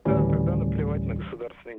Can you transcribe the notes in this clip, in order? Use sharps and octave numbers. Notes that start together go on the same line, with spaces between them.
G#1 D2 A2 E3 G3 C#4